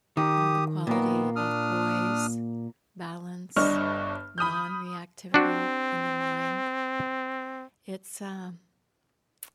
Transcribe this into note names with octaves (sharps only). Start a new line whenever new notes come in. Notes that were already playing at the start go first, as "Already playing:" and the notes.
D#3 G4 D#6
A#2 D#3 A#3 B3
D4 D#6 F6
G1 G2 D4 D#5 C#6 F6
B5 D#6 F6 G6
C4 D4 F#4